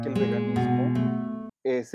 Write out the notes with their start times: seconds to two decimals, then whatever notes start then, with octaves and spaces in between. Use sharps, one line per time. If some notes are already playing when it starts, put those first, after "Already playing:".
Already playing: A#2
0.15 G#3
0.56 B2
0.95 A3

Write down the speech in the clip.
que el veganismo es